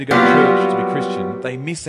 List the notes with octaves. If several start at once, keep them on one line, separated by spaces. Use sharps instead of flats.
F#3 G3 A#3 B3 F4 G4